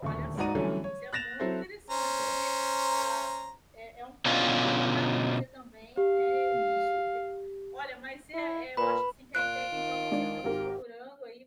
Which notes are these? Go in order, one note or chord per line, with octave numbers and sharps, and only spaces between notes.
D#1 D2 C#6
G#2 D#4 F#4 D5 A#5 D#7
D3 E3 F#3 G3 A3 C#4
C#5
F#6 A6 A#6 E7 F7
F#3 C4 E4 A4 C5
C#4 C5 A#5
B2 D3 C#4 F4
G4 F5
E4
A#2 B4 B5
A#2 F4 F#6 D7
D#3
G#3 D4
G#1 G4 A#4